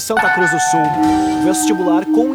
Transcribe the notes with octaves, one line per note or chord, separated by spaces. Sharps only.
F#5 A5
D#4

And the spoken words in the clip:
Santa Cruz do Sul. Vestibular com